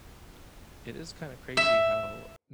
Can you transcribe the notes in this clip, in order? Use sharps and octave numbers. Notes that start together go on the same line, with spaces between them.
E5